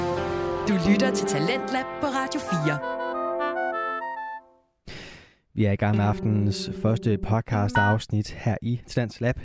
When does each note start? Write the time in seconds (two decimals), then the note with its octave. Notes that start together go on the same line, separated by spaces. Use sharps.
0.85 G3 G#3 D4 G4 G#4 B4
2.48 G#4
2.63 F4
2.82 B4
2.99 B4
3.14 D#5
3.40 D4
3.56 F#5
3.73 A4
4.01 A#5
4.16 A5
5.93 F#3 G3
7.53 B3
7.75 A#5 F#6